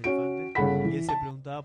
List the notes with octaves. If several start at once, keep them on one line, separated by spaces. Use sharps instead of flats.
C#4 F#4 D7
G1 C#3 A4 F#5 B5 B6
E3
A5